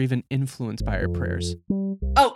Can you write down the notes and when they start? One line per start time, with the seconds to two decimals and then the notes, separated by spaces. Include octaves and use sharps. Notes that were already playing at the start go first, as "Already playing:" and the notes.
0.80 G#1
1.02 F2
1.70 G3
2.02 C2